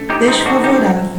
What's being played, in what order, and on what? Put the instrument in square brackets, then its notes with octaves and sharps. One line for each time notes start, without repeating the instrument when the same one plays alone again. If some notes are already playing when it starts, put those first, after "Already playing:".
Already playing: [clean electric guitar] A3
[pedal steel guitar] D#4 G4
[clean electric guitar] D#3 [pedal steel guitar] C4 D#4
[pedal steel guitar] D4 F#4
[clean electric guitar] D4 [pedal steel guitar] D#4 G4